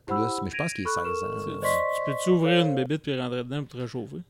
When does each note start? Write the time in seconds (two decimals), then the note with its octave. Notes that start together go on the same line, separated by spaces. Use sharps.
0.07 E4 G4 C5 F#5 B5 E6
0.53 G#6 A#6 D7 D#7 F7
0.85 A4 B5 C#6 F6 F#6
1.05 A4 A#4 C#6 F6 E7
1.62 C5 D5 D#5 C6 C#6 B6
2.44 A4 C5 C#5 F5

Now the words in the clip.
plus, mais je pense qu'il est 16 ans. Tu- tu, tu peux-tu ouvrir une bébite puis rentrer dedans pour te réchauffer?